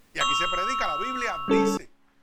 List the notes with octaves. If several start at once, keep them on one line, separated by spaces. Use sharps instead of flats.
C#6 E6 F7
G3 C#4 A4